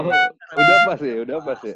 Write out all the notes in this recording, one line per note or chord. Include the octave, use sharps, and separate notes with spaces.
F#5
F5